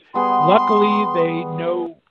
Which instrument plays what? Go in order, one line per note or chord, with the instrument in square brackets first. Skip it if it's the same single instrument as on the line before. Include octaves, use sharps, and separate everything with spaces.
[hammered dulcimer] G3 B3 G#4 [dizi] C6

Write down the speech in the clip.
Luckily, they know